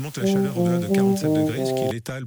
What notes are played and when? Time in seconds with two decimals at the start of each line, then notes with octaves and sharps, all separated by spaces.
0.21 G3
0.56 F3
0.89 G3
1.22 D#3
1.56 C3